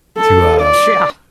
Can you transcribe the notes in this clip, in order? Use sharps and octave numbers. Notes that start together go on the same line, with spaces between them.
A4
D5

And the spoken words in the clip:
to uh, yeah